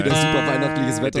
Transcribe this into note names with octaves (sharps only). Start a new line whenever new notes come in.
D#3